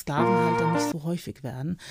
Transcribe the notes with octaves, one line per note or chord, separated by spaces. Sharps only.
A#2 A#3 F4 A#4
D4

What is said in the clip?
Sklavenhalter nicht so häufig werden.